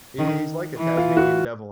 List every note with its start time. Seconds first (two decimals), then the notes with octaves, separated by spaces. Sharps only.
0.19 D#3
0.77 E3
0.97 F4
1.17 F#4